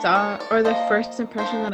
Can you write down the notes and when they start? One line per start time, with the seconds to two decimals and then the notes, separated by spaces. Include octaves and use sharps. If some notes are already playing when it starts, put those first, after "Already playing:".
Already playing: E3 A3 D4
0.15 C#5
0.40 D5
0.65 F3 A#3 D#5
1.38 F3 A#3 D4 C5